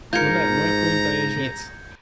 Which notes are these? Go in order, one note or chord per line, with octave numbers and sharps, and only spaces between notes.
G#2 F4 A#4 A#5 G6 G#6 C#7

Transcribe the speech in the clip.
No ne, moje pointa je, že... Nic.